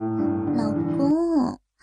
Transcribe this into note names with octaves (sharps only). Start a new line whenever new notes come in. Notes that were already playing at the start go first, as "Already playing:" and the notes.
Already playing: A2
G2
D3
E3